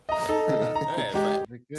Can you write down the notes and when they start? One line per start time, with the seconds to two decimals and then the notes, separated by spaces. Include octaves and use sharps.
0.09 D#5 A#5
0.29 D#4 A4
0.75 A#5
1.14 G#3 G4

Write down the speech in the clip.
é, fa- Pode crer.